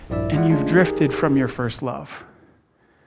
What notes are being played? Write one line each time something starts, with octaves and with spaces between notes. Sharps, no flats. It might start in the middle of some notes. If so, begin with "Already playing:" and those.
A#1 G2 E4 D5 E5 E6
G#3 E4 F4 D5 E5 F#5
G#3 A3 C#4 D4 F4
D#4 G4 G#4 A#4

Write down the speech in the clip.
and you've drifted from your first love.